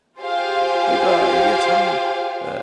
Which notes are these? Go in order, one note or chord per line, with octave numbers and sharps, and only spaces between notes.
F4 G4 G#4 C5 F5 G5